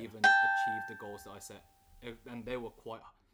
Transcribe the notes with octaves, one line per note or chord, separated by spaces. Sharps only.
G5 A5